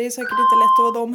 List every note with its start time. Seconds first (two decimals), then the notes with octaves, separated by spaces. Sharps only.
0.21 F#6
0.26 G6
0.31 C6